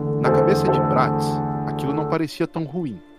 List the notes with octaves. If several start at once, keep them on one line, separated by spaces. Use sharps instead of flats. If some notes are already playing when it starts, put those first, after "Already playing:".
Already playing: E2 D3 A3
E2 A4 C5
D3 A3 A4 C5